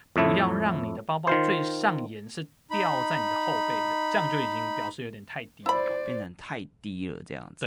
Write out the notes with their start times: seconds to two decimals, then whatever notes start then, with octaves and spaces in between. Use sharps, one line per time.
0.16 F2 A2 A3 E4
1.27 D#3 F4 C5
2.71 D#4 B5
5.66 E4 C5 D5 B5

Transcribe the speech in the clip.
不要让你的包包最上沿是。掉在你的后背的，这样就已经表示有点太低了，变成太低了这样子。